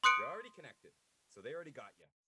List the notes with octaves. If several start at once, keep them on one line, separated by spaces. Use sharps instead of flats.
C6 D#6 F#6 C#7 D7